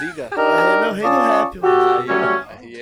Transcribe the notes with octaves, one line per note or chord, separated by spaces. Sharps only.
D4 D#4 G4 A#4
C#4 F4 D5 A5 C#6 D#6
F#4 G4 A4
F#3 G3 A3 C#4